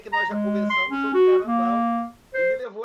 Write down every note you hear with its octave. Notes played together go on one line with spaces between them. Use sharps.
A#5
G#3
C6
C#4
F#4
A#3
C5